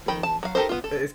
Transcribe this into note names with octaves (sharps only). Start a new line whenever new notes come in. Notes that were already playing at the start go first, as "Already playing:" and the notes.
D#3 G5 B5
A5
F#3 F5
D#4 G4 A4 A#4 C5
B3 F4
A4